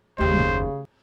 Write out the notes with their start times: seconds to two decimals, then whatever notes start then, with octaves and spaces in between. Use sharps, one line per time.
0.18 F#1 D#2 C#3 A3 G4 C5 G5